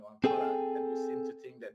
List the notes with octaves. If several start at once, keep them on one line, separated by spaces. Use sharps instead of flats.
C4 G#4 A4 G5 G#5